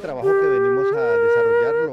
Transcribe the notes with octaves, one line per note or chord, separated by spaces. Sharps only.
G4
A#4